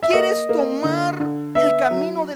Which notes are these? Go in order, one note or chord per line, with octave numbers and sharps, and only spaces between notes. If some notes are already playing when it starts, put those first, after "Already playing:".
E5
A#3 D#5
A#3
D3
D3
B3 E5
F#3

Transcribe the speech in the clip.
quieres tomar el camino de